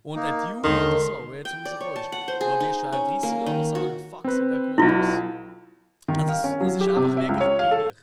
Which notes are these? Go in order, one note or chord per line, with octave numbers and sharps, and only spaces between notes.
A#3 D#4
D#2 D3 D#3 G#3 C6
G5
D5
C#5
A5
F#5
C5
G#4
D#4
C#4
A#3
D#3
F#4
C4 B4
B1 B2 E4 F4
D#3
F5
C#4
F#3
G4
C3
E5
C#2
C#5
F5
A4